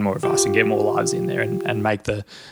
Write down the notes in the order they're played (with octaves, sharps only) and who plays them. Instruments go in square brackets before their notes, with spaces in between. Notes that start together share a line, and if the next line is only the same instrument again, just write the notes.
[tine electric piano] F4 G4